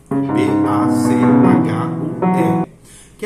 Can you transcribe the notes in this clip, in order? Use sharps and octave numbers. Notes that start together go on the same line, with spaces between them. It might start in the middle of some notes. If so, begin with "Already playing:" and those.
C#3
G#2
G#2
G#2
B2
B2
B2
C#3
F#3
E3
F#3
E3